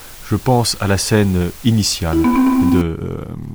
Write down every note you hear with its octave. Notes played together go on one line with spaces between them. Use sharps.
E4
B3
C4
C4